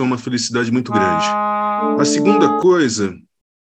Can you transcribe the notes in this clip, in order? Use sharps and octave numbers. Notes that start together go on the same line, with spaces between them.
G#3
A3 D4
G#4